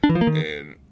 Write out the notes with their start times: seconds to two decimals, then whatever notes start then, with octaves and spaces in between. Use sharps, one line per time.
0.04 D4
0.09 E3
0.15 F3
0.21 A#3
0.27 D#3